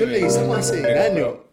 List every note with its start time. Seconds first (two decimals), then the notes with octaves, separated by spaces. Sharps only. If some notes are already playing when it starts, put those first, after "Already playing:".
0.22 C3 G3 D4 F4 A#4
0.53 C5
0.84 D5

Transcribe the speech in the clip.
yo me- le me- hace enano. compró.